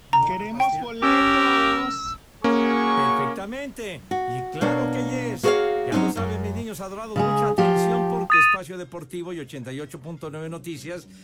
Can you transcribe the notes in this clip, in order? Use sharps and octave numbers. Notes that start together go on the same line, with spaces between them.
A#5
G5
C#4 G4 A#4 E6
A#3 C#4 F#4 G#4 C#6
F#4
B2 A#3 D4 C#5
A#3 F#4 G#4 B4 C#5 F5
F#3 A3 C4 C#4 D#4
F#2 A#3
C#3 G#3 G#4
F3 F4 G4
D#6 A6 D#7